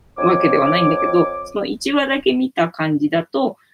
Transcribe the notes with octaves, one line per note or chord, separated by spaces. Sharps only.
F2 C#5 D6